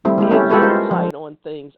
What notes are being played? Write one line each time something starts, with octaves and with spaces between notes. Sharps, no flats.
G3 A3 C4 E4
G#3 A#3 E4 G4
A3 B3 C#4 E4 G4 A4
G#3 F4 G4 A4 B4 C#5
G#3 F4 A#4 C5
F3